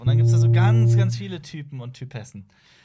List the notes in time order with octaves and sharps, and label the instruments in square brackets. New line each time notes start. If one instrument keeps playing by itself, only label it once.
[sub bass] A#2